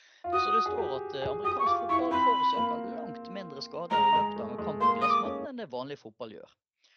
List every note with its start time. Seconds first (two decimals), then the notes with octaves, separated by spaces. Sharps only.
0.24 F4
0.33 F#4 D#6
0.66 G#4
0.78 G4
1.22 G#4
1.44 G4 D#6
1.59 C#6
1.66 F4 D6
1.89 E4 C#6
2.11 C4 B5
2.56 A#3
3.91 G#3 A#5
4.13 G#3
4.36 A3
4.58 G#3
4.80 A#3 C6
5.02 D#6
5.10 D6
5.25 C#4